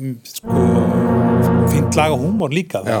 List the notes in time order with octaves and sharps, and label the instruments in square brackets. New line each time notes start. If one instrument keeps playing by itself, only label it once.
[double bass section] F#2 B2 F3 A#3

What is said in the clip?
sko fínt laga húmor líka það Já.